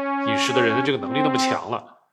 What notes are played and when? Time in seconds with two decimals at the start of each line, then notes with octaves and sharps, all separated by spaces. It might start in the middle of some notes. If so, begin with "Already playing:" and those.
Already playing: C#4
0.97 C4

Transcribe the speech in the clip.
饮食的人的这个能力那么强了，